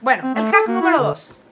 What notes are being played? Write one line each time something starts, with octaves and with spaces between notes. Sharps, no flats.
C4
A3
A4
A#3
E4
D3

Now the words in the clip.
Bueno, el hack número dos.